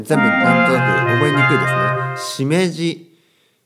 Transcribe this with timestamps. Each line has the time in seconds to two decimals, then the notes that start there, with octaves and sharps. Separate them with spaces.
0.11 G#3 C4 D#4 A#4 F5
0.42 F3 A#3 C4 F4 G#4 F5
0.72 C3 G#3 F4 G#4 C5
1.02 A#2 F4 C5 D#5
1.32 C3 F4 G#4 C5 F5
1.63 G#3 F4 C5 D#5
1.94 F4 C5 D#5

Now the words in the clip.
全部なんとなく覚えにくいですね。しめじ。